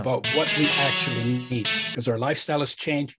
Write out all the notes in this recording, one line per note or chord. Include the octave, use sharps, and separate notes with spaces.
A3
G#3
E3
F#3
A3